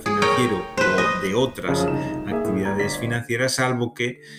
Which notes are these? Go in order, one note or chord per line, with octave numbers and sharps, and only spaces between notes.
G#4
A#4 C#5 G5
B4 C5
D#5
F#2 C#3 F3
C2 D#4 E7
A#3 G#4 E5 G#5
A2
G3 A#5 G#6
G1 D5 B6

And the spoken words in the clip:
financiero o de otras actividades financieras, salvo que